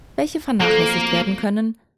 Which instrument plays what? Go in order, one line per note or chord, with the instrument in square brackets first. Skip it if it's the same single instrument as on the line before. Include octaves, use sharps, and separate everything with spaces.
[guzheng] F2 F#4 G5 [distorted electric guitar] A#3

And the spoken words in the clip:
welche vernachlässigt werden können,